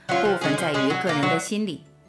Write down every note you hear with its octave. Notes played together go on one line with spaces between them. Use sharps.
F#3 C#4 F4
F3
G#3 C#4 G#4
F3
G#3 C#4 G#4
F#3
A#3 F4
F#3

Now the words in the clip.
部分在于个人的心理。